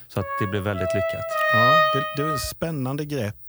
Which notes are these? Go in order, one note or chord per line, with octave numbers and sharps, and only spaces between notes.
C#5
E5
D#5
D#5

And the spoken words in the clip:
Så att det blev väldigt lyckat. Ja, det, det är ett spännande grepp.